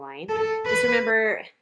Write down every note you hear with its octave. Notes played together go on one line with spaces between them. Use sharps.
A4
B4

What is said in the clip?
line. Just remember